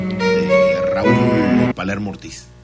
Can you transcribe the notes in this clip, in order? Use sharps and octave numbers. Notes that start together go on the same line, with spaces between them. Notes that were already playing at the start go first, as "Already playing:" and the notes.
Already playing: G#2 F#3
A#4
C#5
E2 B2 G#3 B4